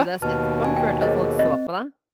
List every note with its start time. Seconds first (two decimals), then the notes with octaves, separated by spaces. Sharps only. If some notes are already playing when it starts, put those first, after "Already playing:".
0.22 D#2 B2 B4 A5 F6
0.63 G#5 A5
0.76 G5
1.02 G#4 A#4 C5 C#5 D#5
1.39 C4 D#5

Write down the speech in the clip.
Følte du deg sett på? Følte at folk så på deg?